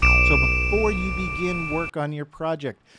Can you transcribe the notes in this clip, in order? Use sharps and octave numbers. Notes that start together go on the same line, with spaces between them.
B1 D6 D7 E7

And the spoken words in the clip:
So before you begin work on your project,